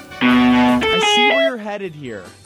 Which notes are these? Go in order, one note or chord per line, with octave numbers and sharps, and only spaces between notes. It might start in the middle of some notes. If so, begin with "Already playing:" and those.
B2
A4
G#4
E5